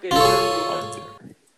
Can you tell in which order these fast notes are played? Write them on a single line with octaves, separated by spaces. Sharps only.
F4 A4 C#5 G#4